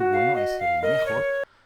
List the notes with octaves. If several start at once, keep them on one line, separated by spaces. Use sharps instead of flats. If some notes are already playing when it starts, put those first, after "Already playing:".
Already playing: F#4
F5
D#5
F5
A#4 D#5
C#5